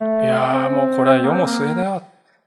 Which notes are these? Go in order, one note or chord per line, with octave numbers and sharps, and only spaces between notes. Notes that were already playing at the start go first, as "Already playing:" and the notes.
Already playing: A3
C4
A#3
C4
A#3